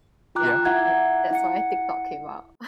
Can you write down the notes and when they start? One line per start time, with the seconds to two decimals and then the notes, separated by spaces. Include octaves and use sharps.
0.35 F4 G5 A#5 D6 F#6
0.65 E4 E5 F#5 A#5 G#6
1.31 E4 F#5 C#7